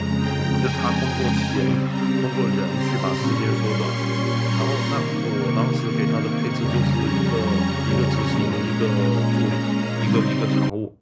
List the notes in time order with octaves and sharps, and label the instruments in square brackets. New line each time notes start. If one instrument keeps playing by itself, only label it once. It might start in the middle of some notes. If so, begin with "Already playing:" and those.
Already playing: [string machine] F2 C#3 G#3 A#5
G5
G#5
C#3 G3 C4
A#5
C6
A#2 G3 C#4 C#6
C6
A#5
C3 D#3 A#3 C#6
F2 C#3 G3 C#4 A#5
C#6
C#6
A#5
A#2 G#3 C#4
A#5
C#3 G3 C4 D#4 C6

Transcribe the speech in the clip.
嗯，就他通过钱，通过人去把时间缩短了。然后那我当时给他的配置就是一个一个执行，一个助理，一个一个常务。